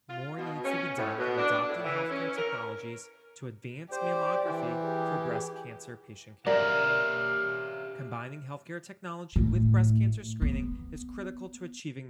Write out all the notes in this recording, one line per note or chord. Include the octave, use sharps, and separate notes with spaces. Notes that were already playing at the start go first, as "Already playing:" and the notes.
F4
B2
C#4
A2
B2
D4
A2
E3
C#4
A#4
G4 C5 D5
E3
G4 G#4
G4 A#4 C#5 D5 E5 F5
A2
B3